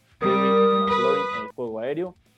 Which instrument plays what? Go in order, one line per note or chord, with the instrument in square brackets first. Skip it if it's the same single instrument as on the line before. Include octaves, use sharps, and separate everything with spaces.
[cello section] G3 [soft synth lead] A#4 [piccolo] D#6
[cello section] B4